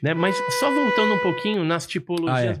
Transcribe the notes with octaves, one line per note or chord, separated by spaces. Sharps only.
B4